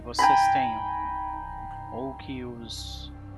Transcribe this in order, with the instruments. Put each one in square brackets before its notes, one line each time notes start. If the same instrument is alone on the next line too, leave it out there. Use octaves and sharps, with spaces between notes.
[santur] G5 G#5 A#5 B5